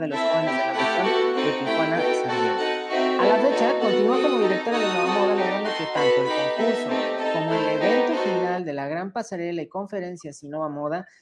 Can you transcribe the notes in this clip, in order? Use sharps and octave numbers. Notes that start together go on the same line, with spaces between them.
C4 E4 A4 E5
C4 E4 G4
A3 E4 G4 F#5
B3 F#4 A4 F#5
C4 D#4 A4 F#5
A3 E4 G4 G5
B3 D#4 F#4 A4 G5
C4 F#4 A4
D#4 A4 F#5
C4 D#4 F#4 E5
B3 E4 A4
C4 D#4 F#4 A4
B3 F#4 A4 F#5
C4 F#4 A4 D#6
D#4 A4
D#4 F#4 A4 D#6
C4 F#4 A4
D#4 G4
D#4 F#4 A4 C6
B3 F#4 A4 B5
D#4 G4 B5
B3 D#4 A4 E5
A3 C4 D#4 G4
D#4 A4 D#5
A3 E4 A4 C5
B3 D#4 G4
D#4 F#4 A4 C5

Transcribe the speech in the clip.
de los jóvenes de la región de Tijuana, San Diego. A la fecha, continúa como directora de Innova Moda, logrando que tanto el concurso como el evento final de la gran pasarela y conferencias Innova Moda